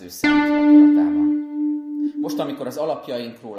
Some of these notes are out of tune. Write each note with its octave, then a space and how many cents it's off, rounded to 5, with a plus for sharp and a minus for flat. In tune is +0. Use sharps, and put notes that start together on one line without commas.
D4 +15